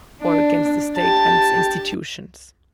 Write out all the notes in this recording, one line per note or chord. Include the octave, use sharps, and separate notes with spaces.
D4
G4 A5